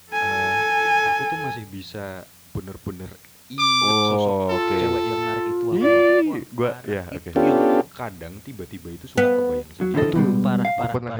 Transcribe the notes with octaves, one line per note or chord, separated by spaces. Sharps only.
A4 G#5
D6
F4 A4
D5
B3 C#4 D4 F4 G4 A4
B3
F#3
A2 D3 E3 F3 A4 D#5
B2 G3 G#3
F5